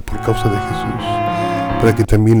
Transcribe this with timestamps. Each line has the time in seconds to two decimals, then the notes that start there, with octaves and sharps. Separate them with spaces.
0.13 A2 F#4
0.28 A2
0.41 A1
0.56 A1
0.70 E3
0.84 A2
0.98 G#2 F4
1.13 G#2
1.27 F3
1.42 C#4
1.55 C#4
1.69 G#2
1.85 A#2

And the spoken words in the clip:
por causa de Jesús, para que también